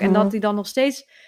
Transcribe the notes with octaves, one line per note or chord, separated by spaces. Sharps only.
G3
F#3
G3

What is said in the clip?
En dat die dan nog steeds...